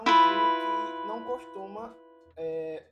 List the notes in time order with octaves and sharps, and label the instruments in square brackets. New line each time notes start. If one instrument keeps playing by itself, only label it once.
[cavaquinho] E4 F4 B4